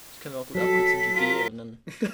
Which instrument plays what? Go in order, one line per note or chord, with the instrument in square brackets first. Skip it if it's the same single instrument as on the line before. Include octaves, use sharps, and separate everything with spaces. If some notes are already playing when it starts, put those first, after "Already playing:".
[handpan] F#3 [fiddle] A4 [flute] B6
[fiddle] F4 A#4